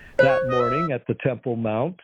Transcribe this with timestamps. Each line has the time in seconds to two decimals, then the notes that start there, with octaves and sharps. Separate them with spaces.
0.19 B4 C5
0.29 C#5
0.50 D#5
0.60 E5